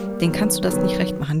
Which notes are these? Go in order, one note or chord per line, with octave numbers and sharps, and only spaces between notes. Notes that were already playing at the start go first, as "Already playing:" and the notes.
Already playing: G3 A#3
D#3 F#3 B3
D#3 F#3 B3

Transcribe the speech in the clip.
den kannst du das nicht recht machen.